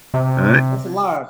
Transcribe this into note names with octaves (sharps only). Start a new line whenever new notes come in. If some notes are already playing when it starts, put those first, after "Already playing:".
C3